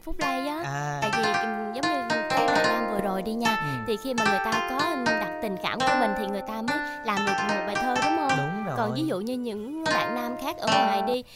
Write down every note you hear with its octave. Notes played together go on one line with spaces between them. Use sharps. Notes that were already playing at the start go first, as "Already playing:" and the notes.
F4
A4
G4
F4
G4
F4
D#4
C4
A#3
D4
D#4
F4
A4
A4
G4
F4
F4
D#4
C4
D4
D4
A4
G4
F4
D#4
G4
A4
G4
G4
D#4 F4
G3 A3